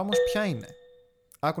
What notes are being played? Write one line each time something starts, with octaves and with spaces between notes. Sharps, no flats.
B4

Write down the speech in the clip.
όμως ποια είναι; Άκου